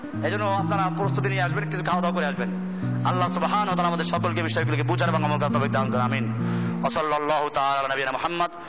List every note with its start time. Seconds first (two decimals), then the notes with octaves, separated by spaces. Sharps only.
0.04 D4
0.13 A2 D#4
0.58 E3 D#4
1.03 C3
1.48 D#3
1.92 F#3
2.38 F#3
2.82 B2 D4
3.12 C4
3.27 F#3
3.42 B3
3.71 F3
4.16 A2
4.61 B2
5.06 F#3
5.50 A#2 A#3
5.62 A3
5.76 G#3
5.88 A3
5.95 A#2
6.39 F3 A#3